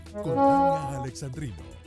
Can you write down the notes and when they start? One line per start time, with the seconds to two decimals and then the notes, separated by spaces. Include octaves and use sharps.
0.14 G#3
0.24 E3
0.35 C#4